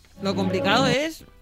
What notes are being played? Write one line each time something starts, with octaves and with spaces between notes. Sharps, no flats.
G#2 E3 G3 C#4
F#2 D#3 G#3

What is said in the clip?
Lo complicado es